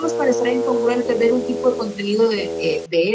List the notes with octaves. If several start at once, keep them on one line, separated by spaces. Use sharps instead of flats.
A#2
E2
E2